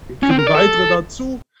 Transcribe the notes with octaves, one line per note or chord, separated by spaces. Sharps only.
C#4
C4
A#4
D5
A4